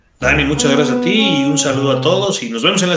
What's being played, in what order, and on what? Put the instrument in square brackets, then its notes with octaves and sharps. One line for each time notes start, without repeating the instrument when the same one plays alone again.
[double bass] C#2
B3
C#4
C3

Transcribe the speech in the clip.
Dani, muchas gracias a ti y un saludo a todos y nos vemos en la